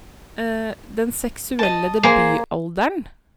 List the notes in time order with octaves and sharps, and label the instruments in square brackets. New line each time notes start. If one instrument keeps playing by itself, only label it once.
[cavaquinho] D#5 A5
[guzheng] A#3 [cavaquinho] G#4 C5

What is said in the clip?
uh, den seksuelle debutalderen